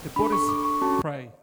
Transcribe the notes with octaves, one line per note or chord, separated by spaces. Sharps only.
D4 A4 B5
C#6
D6
C#6
C#4 F#4 A4 A5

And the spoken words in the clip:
the Buddhists pray.